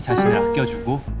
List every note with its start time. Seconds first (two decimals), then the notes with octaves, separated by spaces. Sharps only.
0.10 F#4
0.18 G3
0.25 G#4
0.33 A#3